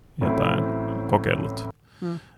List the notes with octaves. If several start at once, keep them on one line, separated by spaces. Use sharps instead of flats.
A1 A2 F#3 C4 E4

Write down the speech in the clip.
jotain kokeillut, mm.